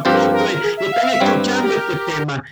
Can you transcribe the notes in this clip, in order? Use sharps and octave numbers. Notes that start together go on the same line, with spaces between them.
G2 F3 C4 F4 G4 C5
A#4
G#4
E5
F5
E5
G2 G3 C4 C#5
A#4
G4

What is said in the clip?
apóstoles, están escuchando este tema.